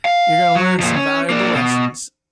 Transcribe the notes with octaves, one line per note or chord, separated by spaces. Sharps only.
F5
F#3
F2 A#2
C#4
A#3 D4
B2